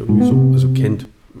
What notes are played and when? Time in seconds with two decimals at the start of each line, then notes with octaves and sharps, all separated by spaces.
0.09 G#2
0.20 B3
0.31 C3